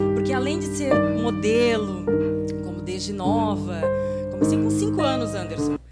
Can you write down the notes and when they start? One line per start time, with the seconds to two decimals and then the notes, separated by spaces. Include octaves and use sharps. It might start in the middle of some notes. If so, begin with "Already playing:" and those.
Already playing: G2 D#3 G4
0.91 G2 D#3 D5
2.07 G2 D#3 A#4
3.25 G2 D3
3.83 C5
4.41 G#2 D#3
4.99 D#5
5.58 D3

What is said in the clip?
Porque além de ser modelo, como desde nova, comecei com cinco anos, Anderson.